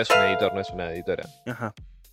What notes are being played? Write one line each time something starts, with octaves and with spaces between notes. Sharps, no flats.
A4 B4 E5 F5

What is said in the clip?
es un editor, no es una editora. Ajá.